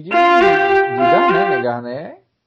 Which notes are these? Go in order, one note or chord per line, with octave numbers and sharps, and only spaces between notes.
F4
G4
F4
G4